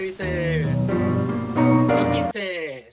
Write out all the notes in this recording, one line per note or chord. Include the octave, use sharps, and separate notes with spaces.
D#2
B1
G2 B2 F3 G3
A#3
B2 B3 D#4 C#5 A#5
F2 D4 A#4 D5 F5